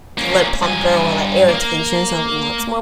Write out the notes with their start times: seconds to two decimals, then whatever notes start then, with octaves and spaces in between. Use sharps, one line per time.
0.18 A#3 C#4
0.62 G2 G#5
1.49 A#3